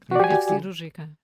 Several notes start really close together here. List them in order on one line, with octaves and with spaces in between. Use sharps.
F#4 D5 G4 G#5